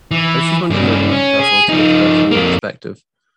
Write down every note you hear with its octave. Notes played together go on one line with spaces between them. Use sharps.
E3
G2 C#3
C#4
G#4
F3 D#4
F2 A#3